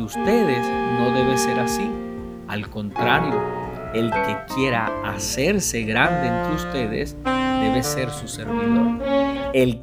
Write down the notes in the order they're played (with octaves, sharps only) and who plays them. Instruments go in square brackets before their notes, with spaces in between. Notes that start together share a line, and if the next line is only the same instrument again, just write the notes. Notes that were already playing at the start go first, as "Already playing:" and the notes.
[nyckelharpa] A#3 G4 [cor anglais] G#5
[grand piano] B1 F#4 G#5 [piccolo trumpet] C#6
[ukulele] G#4 [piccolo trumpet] A#5
[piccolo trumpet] E5
[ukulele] C#4 B4 A5 [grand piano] G6 C#7
[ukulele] D#4 [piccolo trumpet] C6
[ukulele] D4 E4 C5
[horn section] F3
C4
D3
[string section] A#3
C#4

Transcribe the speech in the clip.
ustedes no debe ser así. Al contrario, el que quiera hacerse grande entre ustedes debe ser su servidor. El